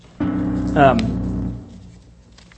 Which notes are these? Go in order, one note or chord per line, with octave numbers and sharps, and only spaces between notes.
A#1 F#2 C4 D4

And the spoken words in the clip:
Um,